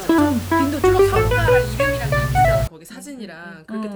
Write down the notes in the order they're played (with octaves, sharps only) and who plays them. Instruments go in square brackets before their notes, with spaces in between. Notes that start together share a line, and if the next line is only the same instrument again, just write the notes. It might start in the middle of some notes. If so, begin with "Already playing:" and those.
[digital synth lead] E4
[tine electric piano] F#2 [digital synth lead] D4
[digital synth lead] E4
[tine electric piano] G1 G2 [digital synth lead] F#4
[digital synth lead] G4
[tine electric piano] A1 A2 [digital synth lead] A4
[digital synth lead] B4
[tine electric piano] A2
[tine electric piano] B1 B2 [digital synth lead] B4
[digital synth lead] C#5
[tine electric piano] C#3
[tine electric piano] B1 B2 [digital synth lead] D5
[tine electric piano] A1 A2 [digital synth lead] F#5
[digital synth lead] E5